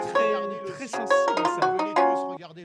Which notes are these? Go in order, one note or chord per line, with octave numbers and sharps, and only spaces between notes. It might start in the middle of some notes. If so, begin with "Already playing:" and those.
Already playing: F3 G#3 C4
C#5
C#3 F#3
C#5
A#4
D#4
F4
F#4
D#4
F#3 C#4 F4